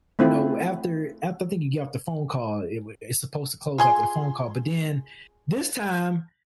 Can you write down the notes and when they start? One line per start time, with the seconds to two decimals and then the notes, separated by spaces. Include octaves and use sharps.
0.19 A3 C4 E4 F4
3.78 F4 G#4 C6